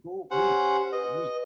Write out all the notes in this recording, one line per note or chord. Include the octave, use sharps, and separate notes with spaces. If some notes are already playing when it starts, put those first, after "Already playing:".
C#4 G4 C5 F#5
B4 D#5